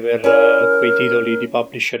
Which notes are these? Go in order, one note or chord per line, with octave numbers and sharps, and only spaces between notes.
C#4 E4 G#4 A#4